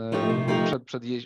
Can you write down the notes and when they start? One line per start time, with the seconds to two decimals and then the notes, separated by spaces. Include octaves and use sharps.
0.12 F3 A3 D#4 G4
0.30 C3
0.48 F3 A3 D#4 G4